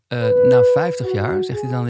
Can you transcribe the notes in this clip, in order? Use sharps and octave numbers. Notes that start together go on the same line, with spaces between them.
B4
F#4
G#4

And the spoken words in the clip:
eh, na 50 jaar, zegt hij dan...